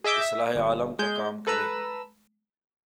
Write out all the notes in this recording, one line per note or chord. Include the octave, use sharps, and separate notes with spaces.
G#4 D#5 E5 D6 G6
E5
G1
G#3 G6
A4 B4 A#5 E6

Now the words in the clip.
اصلاح عالم کا کام کرے۔